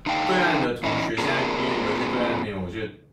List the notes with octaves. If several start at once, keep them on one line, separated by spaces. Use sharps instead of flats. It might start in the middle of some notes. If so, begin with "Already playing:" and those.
D3 D#4 A4 F5 G5
E2 E3 C#4 D#4
A#3 C4 D4 F4 G#4 A#4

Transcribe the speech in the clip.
对岸的同学现在因为有一些对岸的朋友，我觉得